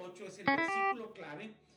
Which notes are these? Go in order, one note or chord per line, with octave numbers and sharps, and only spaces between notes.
C#4
E4
G4